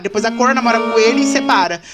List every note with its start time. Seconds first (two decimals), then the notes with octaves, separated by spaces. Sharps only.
0.13 A#3
0.61 A3 A#4 D5
1.06 C#4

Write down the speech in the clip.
Depois a Korra namora com ele e separa.